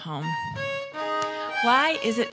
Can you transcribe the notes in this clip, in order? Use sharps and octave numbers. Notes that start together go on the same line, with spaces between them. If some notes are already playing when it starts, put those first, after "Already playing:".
A#5
C#5
D#4 G#4
G5 G#5
C#5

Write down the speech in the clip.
home. Why is it